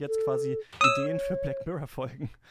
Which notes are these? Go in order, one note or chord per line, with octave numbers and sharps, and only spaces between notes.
A4
C#5 D#6 E6